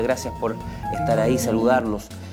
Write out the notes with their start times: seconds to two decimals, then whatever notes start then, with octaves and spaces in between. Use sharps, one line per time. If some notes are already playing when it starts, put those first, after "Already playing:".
Already playing: G#2 A#5
0.08 G#3
0.24 G#1
0.38 A#2
0.54 F3
0.68 C2
0.83 G#2 G#5
0.95 F5
0.99 D#3
1.13 G#3 C5
1.29 A#2
1.43 A#3
1.58 D#4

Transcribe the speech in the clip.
Gracias por estar ahí, saludarnos.